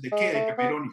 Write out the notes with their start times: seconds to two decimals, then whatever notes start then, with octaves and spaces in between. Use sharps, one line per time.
0.12 G#3
0.35 A3
0.58 B3